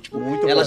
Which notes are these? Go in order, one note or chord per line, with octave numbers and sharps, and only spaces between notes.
G#4